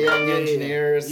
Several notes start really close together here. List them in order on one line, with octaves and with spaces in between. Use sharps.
D#5 F6 D5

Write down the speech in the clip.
young Yeah, yeah, yeah. engineers.